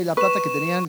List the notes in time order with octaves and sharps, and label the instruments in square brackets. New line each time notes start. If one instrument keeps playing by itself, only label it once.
[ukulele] B4 [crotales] C#6 E7